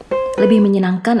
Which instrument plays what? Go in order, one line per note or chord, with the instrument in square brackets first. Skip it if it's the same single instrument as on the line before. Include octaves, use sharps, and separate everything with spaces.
[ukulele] C5
B4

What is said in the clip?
lebih menyenangkan